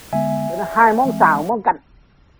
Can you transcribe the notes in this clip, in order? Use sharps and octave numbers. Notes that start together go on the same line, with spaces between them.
D3 G#3 B3 E5 G#5
E3 G#3 C4